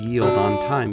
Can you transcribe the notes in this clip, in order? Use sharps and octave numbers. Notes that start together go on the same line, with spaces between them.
D4 F#4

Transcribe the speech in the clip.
yield on time